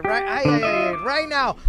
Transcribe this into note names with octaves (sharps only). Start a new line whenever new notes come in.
G4
D3 D4
F4 D#5 E5
D6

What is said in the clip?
Right, ay, ay, ay, ay. Right now.